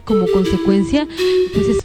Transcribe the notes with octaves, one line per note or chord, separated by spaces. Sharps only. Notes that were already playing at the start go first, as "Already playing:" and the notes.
A4
G4
E4
F#4
G4